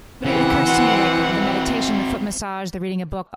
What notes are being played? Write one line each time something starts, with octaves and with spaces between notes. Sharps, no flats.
C#3 E3 C4 F#5
C4 F#4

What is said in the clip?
But it occurs to me like the meditation, the foot massage, the reading a book,